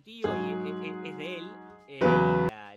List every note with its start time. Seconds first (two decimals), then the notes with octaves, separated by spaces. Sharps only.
0.24 G#2 F#3 G#4
2.01 E2 C#3 F#3 B4